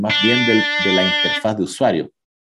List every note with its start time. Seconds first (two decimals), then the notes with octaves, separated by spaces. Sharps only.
0.10 D4